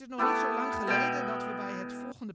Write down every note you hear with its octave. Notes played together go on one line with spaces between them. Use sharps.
A3 B3 E4 G4
B2 G#3 G5